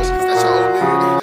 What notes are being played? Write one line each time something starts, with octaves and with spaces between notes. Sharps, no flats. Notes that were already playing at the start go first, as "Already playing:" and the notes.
Already playing: F#4
F#4
A#2
F#4
C#3 F3